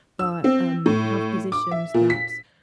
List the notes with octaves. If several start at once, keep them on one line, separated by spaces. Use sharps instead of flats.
E6
C4
A2
D6
E5
A#2
B6